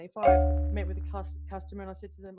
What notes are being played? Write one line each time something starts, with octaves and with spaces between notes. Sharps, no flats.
D2 C#5 F5